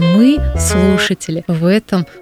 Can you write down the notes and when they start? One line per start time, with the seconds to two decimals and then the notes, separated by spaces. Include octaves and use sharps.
0.01 C5
0.18 D4
0.38 C2
0.55 E2 E3
0.70 G#3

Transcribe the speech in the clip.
мы, слушатели, в этом